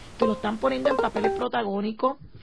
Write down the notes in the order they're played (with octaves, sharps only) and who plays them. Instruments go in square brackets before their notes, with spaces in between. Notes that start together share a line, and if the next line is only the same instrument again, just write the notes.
[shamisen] C5
D5
C5
A#4
A#4
G4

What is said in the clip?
que lo están poniendo en papeles protagónicos